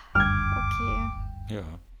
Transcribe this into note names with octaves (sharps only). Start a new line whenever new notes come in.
F#1 D2 G2 G5 D6 F6 G#6